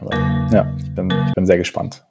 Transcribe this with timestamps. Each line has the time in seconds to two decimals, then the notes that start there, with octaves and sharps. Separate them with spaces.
0.11 E2 C#3 F#3 A#3 A#4
1.10 C#3 F#3 A#3 A#4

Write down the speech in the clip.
Aber, ja, ich bin, ich bin sehr gespannt.